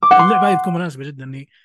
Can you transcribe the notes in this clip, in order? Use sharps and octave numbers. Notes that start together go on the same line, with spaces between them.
D6
F#5
C6